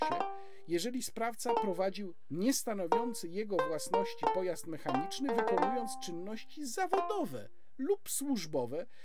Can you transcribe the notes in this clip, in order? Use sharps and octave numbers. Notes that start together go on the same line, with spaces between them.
D#4
F4
G4
A#4
A4
A#4
C5
A#4
A#4
A4
F4
G4
A#3
A3
A#3
D4
C4
G4
F4